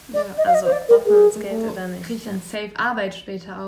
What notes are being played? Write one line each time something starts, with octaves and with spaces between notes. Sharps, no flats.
D5
D#5
F5
D#5
C5
D5
A#4
G#4